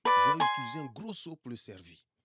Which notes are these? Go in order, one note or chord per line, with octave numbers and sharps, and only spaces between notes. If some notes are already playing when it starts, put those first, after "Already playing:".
B4 D5
G#5 C6